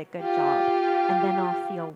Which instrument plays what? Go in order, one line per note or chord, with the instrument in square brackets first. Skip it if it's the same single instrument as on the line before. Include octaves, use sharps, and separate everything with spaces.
[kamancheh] F4 G4